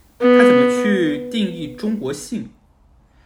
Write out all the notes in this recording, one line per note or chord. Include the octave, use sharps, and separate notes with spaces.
B3